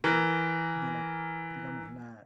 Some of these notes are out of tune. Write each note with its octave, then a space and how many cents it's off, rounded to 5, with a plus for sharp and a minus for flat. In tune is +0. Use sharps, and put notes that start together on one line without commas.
E3 +0 A#4 +0